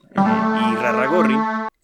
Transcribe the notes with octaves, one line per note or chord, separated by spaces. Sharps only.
G3
A3